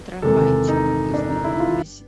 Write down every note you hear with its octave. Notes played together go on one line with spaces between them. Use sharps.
E2 C3 D#3 G#3 A4
D#4
D4
D#4
E4
F4